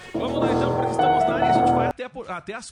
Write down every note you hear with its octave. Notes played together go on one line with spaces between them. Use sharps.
E1 E4
D#4
E1
E2
G5
D#3 F#5
E5
E1
F#5
E1
F#5